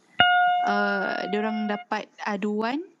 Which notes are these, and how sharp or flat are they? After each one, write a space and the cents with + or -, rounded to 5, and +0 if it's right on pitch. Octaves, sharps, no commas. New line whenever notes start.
F5 +45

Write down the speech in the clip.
uh, diorang dapat aduan